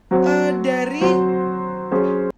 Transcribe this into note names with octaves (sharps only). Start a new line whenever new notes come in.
F#3 C4 F#4 C5
F#3 C4 F#4 C5
F#3 C#4 G#4 C5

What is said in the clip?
eh, dari